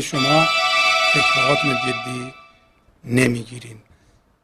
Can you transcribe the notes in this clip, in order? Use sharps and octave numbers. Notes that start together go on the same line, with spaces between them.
E5 F#5 D6 E6